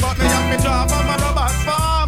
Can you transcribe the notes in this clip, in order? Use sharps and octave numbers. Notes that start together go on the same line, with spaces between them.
F3 B3 C#4 E4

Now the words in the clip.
but me have to draw for my robots, for